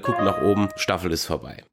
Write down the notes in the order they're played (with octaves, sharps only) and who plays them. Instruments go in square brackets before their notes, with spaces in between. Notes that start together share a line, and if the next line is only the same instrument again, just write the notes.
[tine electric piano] C#5
F4
D#5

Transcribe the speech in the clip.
gucken nach oben, Staffel ist vorbei.